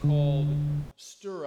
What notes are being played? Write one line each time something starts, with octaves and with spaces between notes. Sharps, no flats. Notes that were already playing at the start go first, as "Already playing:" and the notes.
D3